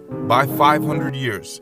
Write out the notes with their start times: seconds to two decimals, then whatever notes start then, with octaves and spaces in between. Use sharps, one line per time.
0.08 C3 D#3 C4
0.48 G#2 F3 G#3 D#4
0.86 D#3 C4 G#4